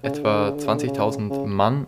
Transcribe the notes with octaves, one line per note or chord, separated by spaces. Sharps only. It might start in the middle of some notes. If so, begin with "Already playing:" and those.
C#3
D3
C#3
D3
C#3
D3
C#3
D3
C#3
C#3